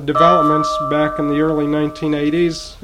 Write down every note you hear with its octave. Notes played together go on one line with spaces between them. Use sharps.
D#5 D6 E6